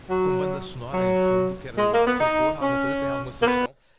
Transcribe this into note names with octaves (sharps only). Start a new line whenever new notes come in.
F#3
F#3
G#3
A#3
B3
D#4
C#4
A#3
B3